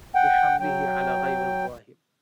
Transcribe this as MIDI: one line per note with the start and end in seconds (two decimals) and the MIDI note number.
0.15 0.56 78
0.15 0.56 79
0.60 1.66 54
0.60 1.66 79